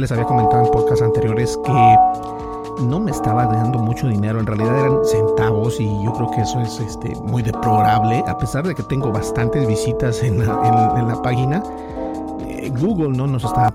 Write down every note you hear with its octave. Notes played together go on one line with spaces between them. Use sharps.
D3 F#3 A#3 D4
F#3 A#3 F#4
D#3 F#3 A#3 D#4
A#2 A3 D4
D#3 F#3 A#3
F#3 A#3 D#4
A2 G3 A#3 D4
F#3 C4 D#4
C3 D#3 G3
F#3 A#3 D#4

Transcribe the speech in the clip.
les había comentado en podcasts anteriores que no me estaba dando mucho dinero, en realidad eran centavos y yo creo que eso es este, muy deplorable, a pesar de que tengo bastantes visitas en la, página. Eh, Google no nos estaba